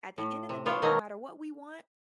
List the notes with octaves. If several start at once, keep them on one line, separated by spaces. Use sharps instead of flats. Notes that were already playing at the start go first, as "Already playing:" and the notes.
A2
C3
B3 D4 F4 C#5
B2 D#3 F#3 A#3 D#5